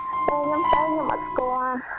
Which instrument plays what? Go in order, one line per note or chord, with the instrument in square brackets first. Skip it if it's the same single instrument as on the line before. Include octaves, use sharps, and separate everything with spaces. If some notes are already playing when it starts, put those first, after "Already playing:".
Already playing: [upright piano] C6
C6
C6
C6
B5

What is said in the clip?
តែខ្ញុំទៅខ្ញុំអត់ស្គាល់